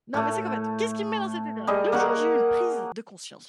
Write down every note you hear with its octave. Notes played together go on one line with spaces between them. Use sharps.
A2 A3
G3 G#4 D#5
A#3 A#4 C#5 F#5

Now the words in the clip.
Non, mais c'est qu'en fait, qu'est-ce qui me met dans cet état-là? L'autre jour, j'ai eu une prise de conscience.